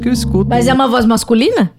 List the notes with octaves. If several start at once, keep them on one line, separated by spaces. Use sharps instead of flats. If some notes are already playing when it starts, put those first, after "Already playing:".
Already playing: C#2 C#3 A#3
C#2
F3